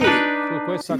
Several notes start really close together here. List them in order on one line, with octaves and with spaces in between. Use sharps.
D#4 B4 D4